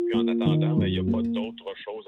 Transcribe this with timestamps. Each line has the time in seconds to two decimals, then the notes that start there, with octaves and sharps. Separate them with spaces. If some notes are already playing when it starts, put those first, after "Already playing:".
Already playing: F4
0.14 A#3
0.45 D#3
0.77 F#2
1.07 A#3